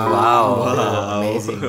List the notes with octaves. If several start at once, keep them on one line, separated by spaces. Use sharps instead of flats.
F4
G5
A4